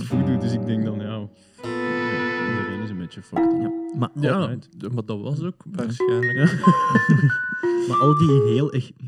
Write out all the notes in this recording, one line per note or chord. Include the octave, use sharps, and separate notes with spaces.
F#2 A#2 G3 D4 D#4
A#2 B3 A4 B4
E4 F5
F#4
A#6
C6
A6
F#6
F4
D6
G#4